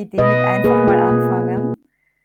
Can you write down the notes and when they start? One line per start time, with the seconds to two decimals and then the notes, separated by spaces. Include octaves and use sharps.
0.18 B2 B4 D#5
0.64 A#3 G#4 B4
0.88 F4 G#4
1.11 B2
1.57 A#3